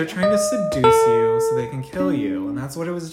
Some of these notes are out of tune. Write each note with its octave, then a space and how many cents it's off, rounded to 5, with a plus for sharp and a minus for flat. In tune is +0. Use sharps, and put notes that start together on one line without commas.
D#5 -25
A4 +35
D4 -40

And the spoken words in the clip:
They're trying to seduce you so they can kill you, and that's what it was